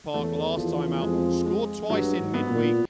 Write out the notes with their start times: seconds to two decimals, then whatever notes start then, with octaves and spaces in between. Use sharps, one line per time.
0.14 E2 A3
0.57 E2 F3
1.02 F2 G#3
1.46 G#3
1.89 G2 F#3
2.19 G#2
2.34 B3
2.49 A#2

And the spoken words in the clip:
Park last time out. Scored twice in midweek.